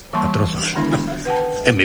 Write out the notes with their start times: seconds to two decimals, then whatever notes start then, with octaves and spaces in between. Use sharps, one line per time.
0.13 E3 G3 A#3 A5 C6 C#6
0.76 D3 D#3 G#3 B3 D4 E4
1.25 B4 F#5 G5 A5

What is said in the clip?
a trozos. En mi